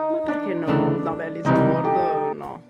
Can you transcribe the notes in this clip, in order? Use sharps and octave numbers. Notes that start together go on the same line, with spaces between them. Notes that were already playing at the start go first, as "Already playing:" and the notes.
Already playing: D#4
D4
D2 C#3 E3 A3 D4
C#2 C3 E3 G3 D#4
G4 A4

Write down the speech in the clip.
Ma perché no? Vabbè, Lisa Ward no.